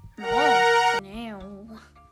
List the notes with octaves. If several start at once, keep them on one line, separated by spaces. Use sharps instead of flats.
A#4 F#5 A#5